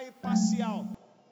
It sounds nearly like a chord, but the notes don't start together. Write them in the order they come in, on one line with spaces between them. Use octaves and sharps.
F#3 A3 G#3